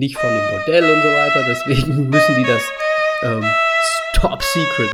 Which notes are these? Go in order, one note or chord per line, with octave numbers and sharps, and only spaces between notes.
D#5
E5
D#5
C#5
D#5
E5
C#5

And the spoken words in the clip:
nicht von dem Bordell und so weiter. Deswegen müssen die das ähm, top secret